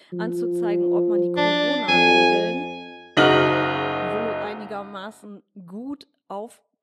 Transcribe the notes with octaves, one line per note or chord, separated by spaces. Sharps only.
F3
D4
F2 G#5
F#1 C#3 D#4 F#4 F6 F#7